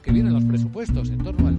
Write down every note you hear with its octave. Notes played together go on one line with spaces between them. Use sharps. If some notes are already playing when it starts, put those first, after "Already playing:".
A#2
B1
D4
E2 C#4